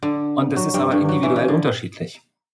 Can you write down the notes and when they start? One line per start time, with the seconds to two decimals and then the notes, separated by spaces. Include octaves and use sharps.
0.03 D3
0.56 F#3
0.74 G2 G3
0.91 G2 G3
1.09 F#3
1.23 E3
1.36 C#3
1.48 D3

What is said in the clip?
Und das ist aber individuell unterschiedlich.